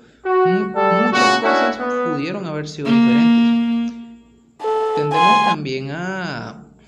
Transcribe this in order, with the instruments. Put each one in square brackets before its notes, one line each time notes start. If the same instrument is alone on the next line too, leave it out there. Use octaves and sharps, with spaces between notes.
[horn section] F#4
G3 A4
A#2 C#3 F#4
C#4 D4 E4 F#4
B3
[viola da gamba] A#3
[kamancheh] A4
G#5 C6